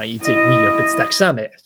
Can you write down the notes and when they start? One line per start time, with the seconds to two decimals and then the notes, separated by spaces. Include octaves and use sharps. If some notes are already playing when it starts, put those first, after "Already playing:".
0.22 E4 D#5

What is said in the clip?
Il, oui, il a un petit accent, mais